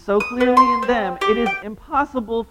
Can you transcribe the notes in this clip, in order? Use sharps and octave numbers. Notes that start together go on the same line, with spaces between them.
D#6
B3
C6
C4
G4
G5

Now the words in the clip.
so clearly in them, it is impossible